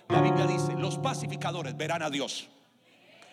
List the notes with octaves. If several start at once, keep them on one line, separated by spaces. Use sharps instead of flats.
A2 D3 F3 F#3 C#4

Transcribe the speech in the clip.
La Biblia dice, los pacificadores verán a Dios.